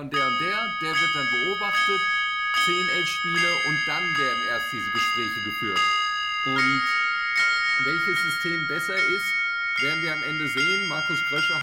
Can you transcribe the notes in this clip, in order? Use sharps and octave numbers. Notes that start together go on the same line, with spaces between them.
D#6 G#6 C#7 G7
D#6 G#6 C#7 G7
D#6 G#6 C#7 G7
D#6 G#6 C#7 G7
D#6 G#6 C7 F7
D#6 G#6 C7 F7
D#6 G#6 C7 F7
D#6 G#6 C7 F7
F6 A#6 C#7
F6 A#6 C#7
F6 A#6 C#7
F6 A#6 C#7
F6 C7 F7
F6 C7 F7
F6 C7 F7